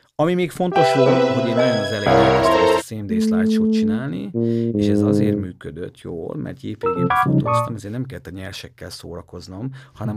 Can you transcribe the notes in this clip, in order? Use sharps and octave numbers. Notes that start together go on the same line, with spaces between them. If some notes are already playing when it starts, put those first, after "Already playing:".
G4 B4 E5 G5
C3 B3 C4 E4 G#4
A#4 D#5 G#5 G#6
C2 E4 G#4 A#4 C#5 D5 F5
F2 A4 C5 E5 A#5 C6
A3
A#2
G#2
A#4 E6
C3 F3 C4 A4 E6
F#5 B5 C#6 D6 F6 G#6
C#3 F3 G3 C#4 D#4
A#2 D5 A5 C#6 D#6